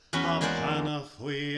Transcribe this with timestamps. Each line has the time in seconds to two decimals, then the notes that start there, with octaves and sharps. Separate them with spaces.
0.13 E2 C#4 F#4 B4
0.41 G#3 A#3 G#4 C5 D5 F#5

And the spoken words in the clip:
ha panachwi